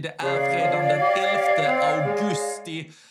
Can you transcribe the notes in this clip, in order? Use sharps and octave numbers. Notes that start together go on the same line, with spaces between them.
C#3 C#5 D5 F5
F3
G4
C4
G#3